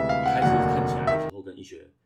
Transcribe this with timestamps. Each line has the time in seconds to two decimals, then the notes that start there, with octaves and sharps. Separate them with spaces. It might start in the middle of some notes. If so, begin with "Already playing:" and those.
Already playing: D2 C3 E3 G#3 E5
0.09 F5
0.26 F#5
0.42 F1 D#2 D3 F#3 A#3 F#5
1.07 E5
1.11 D#3